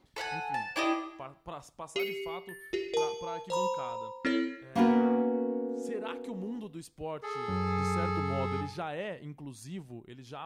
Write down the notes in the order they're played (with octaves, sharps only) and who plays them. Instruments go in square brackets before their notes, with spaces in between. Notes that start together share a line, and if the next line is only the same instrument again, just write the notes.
[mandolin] A4 E5 F#5 G#5
A5
D4 E4 G4 D#5
[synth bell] G4 C#7
A6
F4 G4
A#4 A5
C5 A#5 B5
C4 E4 A4 C#5
[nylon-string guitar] A#3 B3 C#4 F#4 A#4 B4
[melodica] G#4 A4
[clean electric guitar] F#2